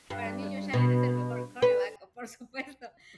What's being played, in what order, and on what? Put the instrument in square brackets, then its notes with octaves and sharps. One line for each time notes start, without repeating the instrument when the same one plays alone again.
[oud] G2
B2
B4